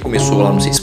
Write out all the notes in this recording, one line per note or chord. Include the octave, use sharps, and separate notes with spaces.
C#3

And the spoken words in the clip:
começou lá, não sei se